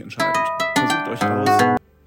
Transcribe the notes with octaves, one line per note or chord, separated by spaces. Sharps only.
E4
D#5
E5
D4
G5
G#2
F#4
B2